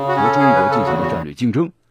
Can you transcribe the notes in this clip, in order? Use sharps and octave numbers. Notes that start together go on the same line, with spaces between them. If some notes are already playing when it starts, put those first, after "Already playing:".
Already playing: C#3
F#4
C#4
A4
C#3 G#4
B4
C#3
A4
E2 F#4
F#4